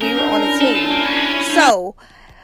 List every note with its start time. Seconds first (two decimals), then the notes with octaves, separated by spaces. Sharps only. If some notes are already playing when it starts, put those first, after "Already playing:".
0.02 C#4 A#4
0.16 D4
0.31 D4
0.47 E4
0.60 C#4 A4
0.75 F4
0.80 D4
0.90 A#3
1.01 C#4 E4
1.16 D4
1.20 C#4 E4
1.34 E4
1.50 D4